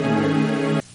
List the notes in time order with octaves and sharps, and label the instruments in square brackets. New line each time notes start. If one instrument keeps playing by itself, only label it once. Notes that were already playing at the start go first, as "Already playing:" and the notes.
Already playing: [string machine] D#3 A3 C#4 G#4